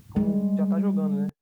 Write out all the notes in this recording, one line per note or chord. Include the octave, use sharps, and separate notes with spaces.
G3 G#3